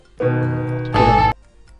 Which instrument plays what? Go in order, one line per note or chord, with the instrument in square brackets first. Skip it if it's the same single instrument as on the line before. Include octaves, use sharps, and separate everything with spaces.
[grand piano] B2 D#3 B3
[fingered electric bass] G#1 [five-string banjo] E3 G#4 [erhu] A4